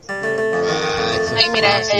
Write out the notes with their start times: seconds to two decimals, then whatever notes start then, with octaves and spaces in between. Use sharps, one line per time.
0.09 G3
0.23 A3
0.38 A3
0.53 F2
0.68 D#3
0.82 D#3
0.97 F2
1.12 A3
1.26 A3
1.42 F4
1.56 A3
1.72 A3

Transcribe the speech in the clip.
De verdad. Ah, eso Ay, mira, fácil.